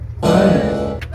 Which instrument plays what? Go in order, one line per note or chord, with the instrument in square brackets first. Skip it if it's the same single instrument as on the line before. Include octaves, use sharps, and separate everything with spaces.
[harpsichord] C#2 A#2 A3 E4 B4 D#5